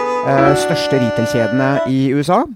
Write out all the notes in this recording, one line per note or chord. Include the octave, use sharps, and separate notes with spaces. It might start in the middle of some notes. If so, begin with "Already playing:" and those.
Already playing: B3 G#4 A4
E4
D4 F#4
E4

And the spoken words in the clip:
eh, største retail-kjedene i USA.